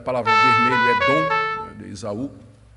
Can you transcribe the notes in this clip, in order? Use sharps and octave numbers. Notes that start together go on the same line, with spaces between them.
A4
B4
C#5
A4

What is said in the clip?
palavra vermelho é dom, né, de Esaú,